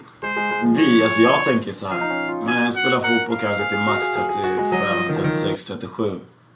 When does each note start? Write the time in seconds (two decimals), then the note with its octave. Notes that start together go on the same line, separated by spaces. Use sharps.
0.23 G#3 C5
0.36 G#3
0.51 G#3
0.65 F3
0.79 C#5
1.91 F3 F5
2.01 D#4
2.10 C#4
2.28 F4
2.47 F#4 G#5
2.76 F#5
3.04 A#4 F#5
3.32 F5
3.59 G#4
3.74 G#4
3.87 F#4
4.02 G#4
4.15 G#4
4.29 G#4
4.44 F#4
4.58 G#3
4.72 F#3 D#5
4.90 F3
5.09 D#3
5.16 F3
5.24 D#3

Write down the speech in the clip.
vi, alltså jag tänker så här. Men jag spelar fotboll kanske till max 35, 36, 37.